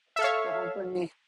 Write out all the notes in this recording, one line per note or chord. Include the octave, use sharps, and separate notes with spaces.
A4 C#5 E5 F5